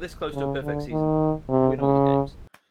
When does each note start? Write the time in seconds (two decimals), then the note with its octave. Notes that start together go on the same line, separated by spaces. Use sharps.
0.33 C#3
0.62 D3
0.91 D#3
1.49 C3
1.79 C#3